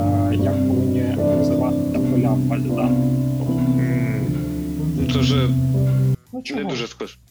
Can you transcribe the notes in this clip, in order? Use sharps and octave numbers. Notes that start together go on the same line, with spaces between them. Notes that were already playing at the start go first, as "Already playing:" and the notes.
Already playing: G1 G2 F3 A3
F2 C3 G3 D4
F2 C3 E3 A3 D4
C2 B2 G3 D4
C2 B2 B3 D4 F4
C2 C3 E3 B3
D2 D3 F3
F1 E2 C3
C2 C3 G3